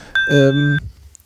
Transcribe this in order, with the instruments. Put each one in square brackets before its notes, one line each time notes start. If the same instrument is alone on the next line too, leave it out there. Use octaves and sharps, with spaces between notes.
[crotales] G6